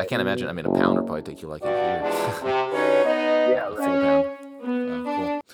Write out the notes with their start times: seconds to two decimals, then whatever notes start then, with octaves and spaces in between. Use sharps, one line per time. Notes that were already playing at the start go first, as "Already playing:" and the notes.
0.11 B2
0.65 F#1
1.61 G2 F#4 D5
2.01 E2 B2 F3 G#3 D4
2.41 C3
2.72 D3 C#4 D#4 F#4 B4 C#5
3.04 B3 D#4 B4 D#5
3.79 C#4
4.62 B3
5.05 D4